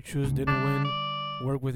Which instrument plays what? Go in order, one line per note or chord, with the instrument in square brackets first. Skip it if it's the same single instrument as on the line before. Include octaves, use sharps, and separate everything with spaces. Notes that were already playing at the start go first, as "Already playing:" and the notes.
[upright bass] D2 C#3
[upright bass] D3 G3 [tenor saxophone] D4
[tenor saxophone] D5